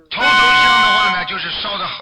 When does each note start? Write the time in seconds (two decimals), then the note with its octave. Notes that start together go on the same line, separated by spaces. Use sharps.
0.21 F#5 C6